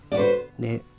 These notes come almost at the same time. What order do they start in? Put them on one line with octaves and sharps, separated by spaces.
D5 F#4 B4 C5